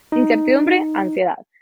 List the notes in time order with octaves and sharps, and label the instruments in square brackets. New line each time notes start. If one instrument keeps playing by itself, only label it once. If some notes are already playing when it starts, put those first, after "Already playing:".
[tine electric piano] D#4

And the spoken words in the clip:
Incertidumbre, ansiedad.